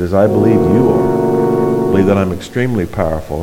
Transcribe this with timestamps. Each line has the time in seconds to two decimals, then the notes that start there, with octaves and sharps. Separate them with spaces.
0.25 A#2 C#3 E3 A3 F#4 A#4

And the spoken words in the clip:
as I believe you are. I believe that I'm extremely powerful